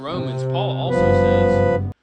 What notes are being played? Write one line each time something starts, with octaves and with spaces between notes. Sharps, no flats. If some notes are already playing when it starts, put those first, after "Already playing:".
C3
F#1 G2 F3 B3 B4